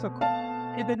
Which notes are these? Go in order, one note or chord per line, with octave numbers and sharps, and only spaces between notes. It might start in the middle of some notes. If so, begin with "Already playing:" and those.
Already playing: B2 A3 C4
F5 A5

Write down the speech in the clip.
So Ibn